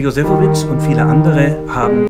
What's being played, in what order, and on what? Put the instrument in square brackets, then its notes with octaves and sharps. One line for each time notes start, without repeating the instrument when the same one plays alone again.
[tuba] D#3 [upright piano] G3
[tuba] D#3
[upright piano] G#3